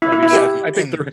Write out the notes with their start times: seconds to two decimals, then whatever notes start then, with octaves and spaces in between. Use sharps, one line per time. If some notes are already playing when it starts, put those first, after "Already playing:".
0.02 E4
0.12 E4
0.23 E4
0.33 G4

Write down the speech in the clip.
I mean, Yeah, I, I think